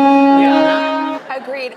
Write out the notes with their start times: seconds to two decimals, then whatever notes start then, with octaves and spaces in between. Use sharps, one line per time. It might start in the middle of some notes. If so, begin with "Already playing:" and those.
Already playing: C#4
0.51 D#4